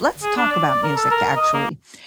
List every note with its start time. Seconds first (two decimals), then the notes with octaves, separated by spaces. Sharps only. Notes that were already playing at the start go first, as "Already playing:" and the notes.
0.23 G#4
0.37 D4
0.51 D5
0.67 D5
0.83 A#4
0.96 A4
1.11 A#4
1.24 A#4
1.36 D#5
1.54 A#3